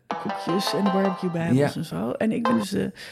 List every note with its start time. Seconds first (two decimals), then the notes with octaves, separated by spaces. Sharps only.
0.11 E3
0.29 G3
0.49 C4
0.67 A3
0.86 C4
1.05 G4
2.45 C5